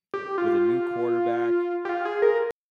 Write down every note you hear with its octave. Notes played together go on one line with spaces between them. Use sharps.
G4
F4
G4
F4
G#4
A#4